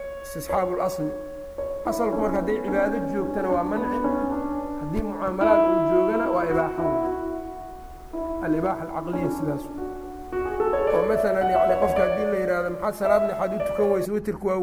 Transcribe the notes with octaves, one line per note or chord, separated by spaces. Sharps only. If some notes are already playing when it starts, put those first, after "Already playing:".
Already playing: C#5
C#5
C#5
E4
C#4
B3
C#4
C#4
D4
B3
C#4
D4
E4
F#4
E4
F#4
E4
C#4
D4
F#4
F#4
G#4
A4
C#5
D5
E5
F#5
E5
C#5
C#5
D5
E5
D5
C#5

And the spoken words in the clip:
istisxaabu lasli asalku marka hadday cibaado joogtana waa manci haddii mucaamalaad uu joogana waa ibaaxo alibaaxa alcaqliya sidaas oo maalan yani qofka haddii la yidhaahdo maxaad salaad lixaad u tukan weyse witirku waa